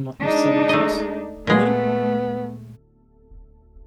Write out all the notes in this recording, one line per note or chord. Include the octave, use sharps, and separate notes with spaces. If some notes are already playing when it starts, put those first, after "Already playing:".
G#3 D4 D#4
A3 D#5
A#2 G#3 A3 B3